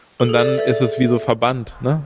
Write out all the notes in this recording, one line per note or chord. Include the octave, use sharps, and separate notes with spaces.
A4
G#4
D5
A4
E5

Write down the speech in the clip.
und dann ist es wie so verbannt, ne?